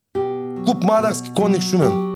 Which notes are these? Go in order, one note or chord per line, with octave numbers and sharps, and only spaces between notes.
B2 G4
F#3
B2
F#3
F#3 G4